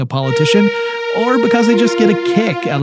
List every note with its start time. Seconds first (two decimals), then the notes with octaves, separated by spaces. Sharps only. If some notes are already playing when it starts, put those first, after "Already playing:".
0.21 A#4
1.68 F4